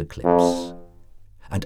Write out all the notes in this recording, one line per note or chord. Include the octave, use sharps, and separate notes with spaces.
F2